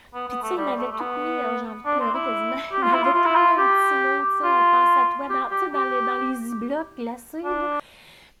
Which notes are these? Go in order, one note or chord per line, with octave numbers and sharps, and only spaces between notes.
B3
B3
A3
G3
A3
A3
B3
D4
C4
E4
G4
F4
E4
F4
F4
E4
F4
G4
F4
G4
G4
G4
D4